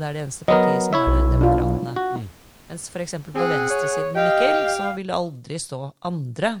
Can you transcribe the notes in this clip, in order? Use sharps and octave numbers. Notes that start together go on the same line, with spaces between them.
F#3 B3 A#4 D#5
E4 C#5 E5
B1
D4 F4
F#4
C4 G#4 F#5
C#5
G4 D#5 F5 G5